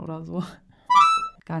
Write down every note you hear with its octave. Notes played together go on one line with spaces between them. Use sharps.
B5
D6
E6